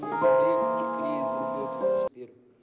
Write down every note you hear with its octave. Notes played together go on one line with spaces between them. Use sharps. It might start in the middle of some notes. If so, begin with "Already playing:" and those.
G#4
A#4
E3 C5
E3
A#3
E3
E3
E3
E3
A#3
G3 C5